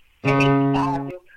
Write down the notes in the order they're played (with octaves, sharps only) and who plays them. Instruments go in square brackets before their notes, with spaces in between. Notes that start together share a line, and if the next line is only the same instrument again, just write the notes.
[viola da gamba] C#3